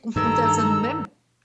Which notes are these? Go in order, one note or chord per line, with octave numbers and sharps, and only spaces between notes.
G2 D#3 A4 A#5 E6